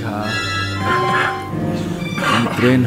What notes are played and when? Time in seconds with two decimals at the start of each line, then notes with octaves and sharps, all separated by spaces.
0.24 E6 F6 G#6 A6 B6
0.81 F#4 G5 C6
1.49 A1 D#3 F3 F#3
1.99 A1 D6